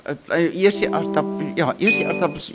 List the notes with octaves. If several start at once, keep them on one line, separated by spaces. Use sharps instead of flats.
G3 E4
D3 G3 B3 D#7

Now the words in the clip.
uh, uh, eers die aardappel ja eers die aardappels